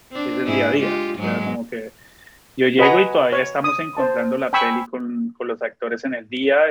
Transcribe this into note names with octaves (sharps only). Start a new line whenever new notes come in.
C4 D4
G#2 E4 G#4
G#3 F4 G4
G#2 F#3 G#3
F#4 B4 D#5 F#5 G#5 A#5
C#5
D#6
C5 A5
G5 G#5 B5 C#6 E6